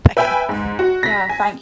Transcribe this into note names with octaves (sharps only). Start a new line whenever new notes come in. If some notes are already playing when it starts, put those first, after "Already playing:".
B4 E5 G5 G#5 B5
G#2
F#4
A#6 B6
G#5